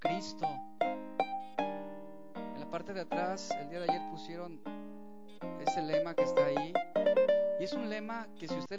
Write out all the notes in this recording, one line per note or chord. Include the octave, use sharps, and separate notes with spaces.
G#3 D#4 F5
G5
G#3 C4 D#4 F5
G5
D#3 G3 D4 G#5
G3 A#3 D#4
G3 A#3 D4 G#5
F5
G#3 D#4 G5
G#3 D4
F3 C4 D#4
G5
D5
F3 C4 D#4 C5
C5
G#5
F5
G3 A#3 D4 D#5
D5
C5
D5
G#3 D4
F3 C4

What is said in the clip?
Cristo. En la parte de atrás, el día de ayer pusieron ese lema que está ahí. Y es un lema que si usted